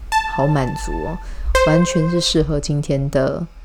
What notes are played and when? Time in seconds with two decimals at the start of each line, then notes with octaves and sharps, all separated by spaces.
0.12 A5
1.55 C5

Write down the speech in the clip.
好满足哦，完全是适合今天的